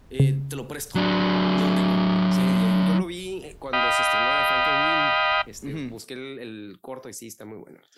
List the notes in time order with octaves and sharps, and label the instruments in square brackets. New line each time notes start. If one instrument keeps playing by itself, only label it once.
[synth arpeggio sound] C#3
[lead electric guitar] F#3 D4
[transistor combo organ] D#5 F5 G5 B5